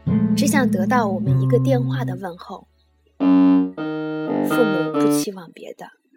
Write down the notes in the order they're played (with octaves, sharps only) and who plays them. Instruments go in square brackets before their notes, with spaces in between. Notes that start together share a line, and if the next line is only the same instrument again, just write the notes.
[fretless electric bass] A#2 F3 G#3 A3
C3
[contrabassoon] F#2
D#3
G1
D#3
D3